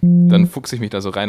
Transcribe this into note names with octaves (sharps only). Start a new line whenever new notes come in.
F3